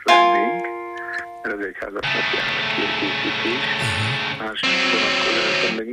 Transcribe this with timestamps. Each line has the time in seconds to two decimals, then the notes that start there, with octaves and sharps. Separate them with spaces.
0.08 F4 A#4 G#5
2.04 C#3 A3
4.64 F#3 C4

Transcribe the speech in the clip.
lennénk, mert az egyházaknak jár a kiegészítés, uh-huh. más vonatkozásban meg